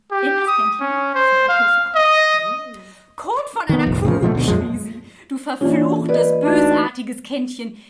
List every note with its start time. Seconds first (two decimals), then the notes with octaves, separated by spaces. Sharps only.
0.11 G4
0.48 D#6
0.81 C#4
1.15 C5
1.49 F5
1.95 D#5
3.69 D#3 B3
3.86 F1 A#1
4.05 A2 C#3 F3
4.22 B2 F3 G3 A3
4.35 D2 B2
4.48 F#2 F3 G#3
5.61 E3 A#3 C#4 D4 F4
6.09 B4 D5 D#5
6.45 A3 D4 D#4 F#4